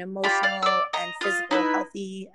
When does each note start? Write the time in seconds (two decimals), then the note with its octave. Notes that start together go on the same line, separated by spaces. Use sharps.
0.24 F4 G4 D5 B5
0.43 D5 F5
0.62 D5 E6
0.93 D#5 A#5
1.21 F4 D#5
1.51 D#4 E4 B4